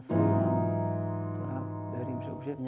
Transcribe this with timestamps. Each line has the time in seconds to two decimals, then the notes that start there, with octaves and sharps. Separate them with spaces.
0.09 G#2 E3 F#3 D#4 F4